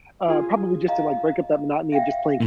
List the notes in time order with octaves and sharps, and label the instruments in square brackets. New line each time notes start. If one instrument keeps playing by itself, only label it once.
[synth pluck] F4 G#4
[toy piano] D#5 F5 A#5
E5 F5 G5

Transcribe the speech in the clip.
uh, probably just to like break up that monotony of just playing Mhm.